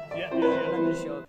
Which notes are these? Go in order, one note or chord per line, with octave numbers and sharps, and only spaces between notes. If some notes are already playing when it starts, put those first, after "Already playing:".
Already playing: E5
D5
F3 C4 E4 C5
B4
C5
E3 G3 B3 E4